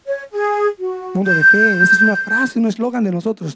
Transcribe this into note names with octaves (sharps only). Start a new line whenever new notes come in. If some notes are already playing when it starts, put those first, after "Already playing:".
C#5
G#4
F#4
G6